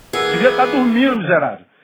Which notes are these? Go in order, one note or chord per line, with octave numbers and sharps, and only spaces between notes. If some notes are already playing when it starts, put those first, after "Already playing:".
E3 A#3 B3 G#4 A#4 F#5 E6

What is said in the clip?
Devia estar dormindo, miserável.